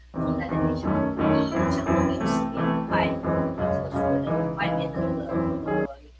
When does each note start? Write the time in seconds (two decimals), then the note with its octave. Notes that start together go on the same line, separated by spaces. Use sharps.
0.14 E2 C3 D#3
0.49 E2 C3 D#3
0.83 F#2 D#3 A3 C#4
1.17 F#2 D#3 A3 C#4
1.51 F#2 E3 C4 E4
1.86 F#2 E3 C4 E4
2.20 C3 E3 A3
2.54 C3 E3 A3
2.88 F#2 E3 G#3 C4
3.23 F#2 E3 G#3 C4
3.58 F#2 C#3 G#3 C#4
3.92 F#2 C#3 G#3 C#4
4.26 C#3 E3 G#3 D#4
4.60 C#3 E3 G#3 D#4
4.94 F#2 E3 C4 E4 C5
5.29 F#2 E3 C4 E4 C5
5.63 D#3 F#3 C#4 G#4